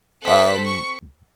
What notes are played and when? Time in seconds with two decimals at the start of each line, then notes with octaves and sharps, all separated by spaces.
0.21 C4 A4 C5 F#6 B6
0.65 C#6